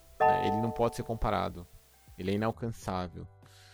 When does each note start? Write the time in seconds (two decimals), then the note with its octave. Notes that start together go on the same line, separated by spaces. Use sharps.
0.20 A4 D#5 F#5 A5 B5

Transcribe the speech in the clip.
né? Ele não pode ser comparado. Ele é inalcançável.